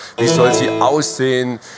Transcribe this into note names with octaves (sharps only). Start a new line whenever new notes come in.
A#2
E3
C3
B2
A2